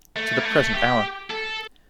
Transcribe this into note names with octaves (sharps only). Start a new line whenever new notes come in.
A3
A#3
A3
G4
A4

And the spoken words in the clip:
to the present hour,